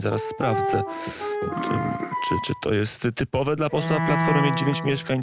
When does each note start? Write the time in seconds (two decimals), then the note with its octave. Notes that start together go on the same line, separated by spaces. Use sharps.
0.11 A4
0.41 G4
0.87 E4
1.20 G#4
1.50 F4
2.11 B5
3.75 E3